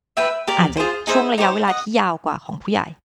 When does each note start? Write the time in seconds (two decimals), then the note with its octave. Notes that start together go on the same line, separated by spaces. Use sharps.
0.17 B4 E5 G5
0.47 G4 A#4 D5
0.77 F4 G#4 C5
1.07 D#4 G#4 C5 E5
1.38 D#4 G4 C5
1.67 D#5 F#5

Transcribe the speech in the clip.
อาจจะช่วงระยะเวลาที่ยาวกว่าของผู้ใหญ่